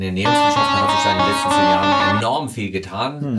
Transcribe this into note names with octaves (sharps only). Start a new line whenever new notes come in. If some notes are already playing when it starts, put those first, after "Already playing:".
D4
C#4
D#4
C#4
D4
D4
C#4
D4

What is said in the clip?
den Ernährungswissenschaften hat sich da in den letzten zehn Jahren enorm viel getan mhm.